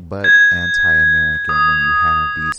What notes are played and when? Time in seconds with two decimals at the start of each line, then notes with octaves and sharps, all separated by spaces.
0.24 G#6
1.49 D#6